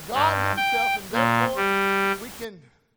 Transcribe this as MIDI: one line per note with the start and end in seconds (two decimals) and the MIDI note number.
0.14 0.52 43
0.57 0.95 79
1.13 1.44 46
1.56 2.12 55